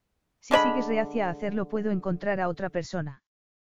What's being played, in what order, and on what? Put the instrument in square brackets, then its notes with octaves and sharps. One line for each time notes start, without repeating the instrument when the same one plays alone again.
[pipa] D3 G#3 C#5 B5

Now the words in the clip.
Si sigues reacia a hacerlo puedo encontrar a otra persona.